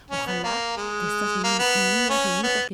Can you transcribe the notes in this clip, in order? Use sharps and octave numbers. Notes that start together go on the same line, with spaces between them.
C#4
B3
A#3
G#3
A#3
B3
C#4
B3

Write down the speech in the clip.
ojalá que estas niñas, niñitas que